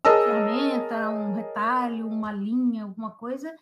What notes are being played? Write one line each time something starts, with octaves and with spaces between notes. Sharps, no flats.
G#4 A#4 C#5 D#5 A5 E6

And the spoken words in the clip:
fermenta, um retalho, uma linha, alguma coisa,